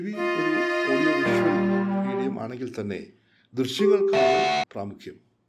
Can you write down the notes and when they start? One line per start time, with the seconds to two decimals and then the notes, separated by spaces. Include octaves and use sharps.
0.16 F4 D#5
1.25 A#2 G3
3.79 G4
4.13 A3 F#4 E5 E7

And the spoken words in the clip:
വി ഒരു ഓഡിയോ വിഷ്വൽ മീഡിയം ആണെങ്കിൽ തന്നെ ദൃശ്യങ്ങൾക്കാണ് പ്രാമുഖ്യം.